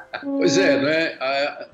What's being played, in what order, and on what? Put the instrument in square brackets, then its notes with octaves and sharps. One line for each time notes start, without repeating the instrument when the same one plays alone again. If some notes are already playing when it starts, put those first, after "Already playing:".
[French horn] C#4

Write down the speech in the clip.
pois é, não é?